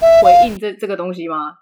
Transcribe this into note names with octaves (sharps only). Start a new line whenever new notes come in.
E5
F5